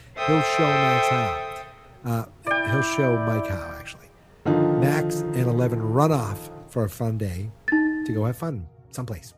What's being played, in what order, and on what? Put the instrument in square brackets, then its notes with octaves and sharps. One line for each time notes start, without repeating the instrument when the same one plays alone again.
[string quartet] A4 C5 E5 G5 D#6
[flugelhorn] E4 [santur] D5 G5
[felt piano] D3 D#3 F3 D#4
[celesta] D#4 A6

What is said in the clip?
He'll show Max how. Uh, he'll show Mike how, actually. Max and Eleven run off for a fun day to go have fun someplace.